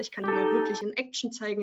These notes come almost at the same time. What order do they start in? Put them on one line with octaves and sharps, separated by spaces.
G4 A4 D#4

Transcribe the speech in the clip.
Ich kann die mal wirklich in Action zeigen.